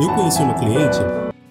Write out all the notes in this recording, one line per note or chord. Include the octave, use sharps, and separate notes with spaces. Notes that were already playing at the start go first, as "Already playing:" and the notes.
Already playing: G#1 G#5 B5
F#2 E3 F#5 A5
A5
G#1 E5 G#5
F#2 E3
B4 D5
B1
A3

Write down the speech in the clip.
Eu conheci uma cliente